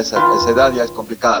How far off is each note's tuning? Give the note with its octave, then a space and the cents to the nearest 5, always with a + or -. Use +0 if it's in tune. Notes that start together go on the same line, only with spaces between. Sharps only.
E3 -45 F4 +0 B4 +10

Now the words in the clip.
esa, esa edad ya es complicada